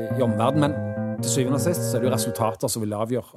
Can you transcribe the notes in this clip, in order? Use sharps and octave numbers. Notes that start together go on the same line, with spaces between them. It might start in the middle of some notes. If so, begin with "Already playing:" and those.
Already playing: C5 E5 G5
A#2
G#2
A2
G#2
G2
G#2
A2
A#2 G4 A#4 C#5
B2
G#2
A2
A#2
A2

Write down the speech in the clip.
i omverdenen. Men til syvende og sist så er det jo resultater som vil avgjøre.